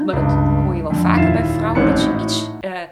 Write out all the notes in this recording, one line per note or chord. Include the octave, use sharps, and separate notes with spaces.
C#2 G2
F2 D3
D#1 D#3 E4 F4 C7 E7
A1 G#2 C4 C#4 F#6 C#7
A2 D#4 F#4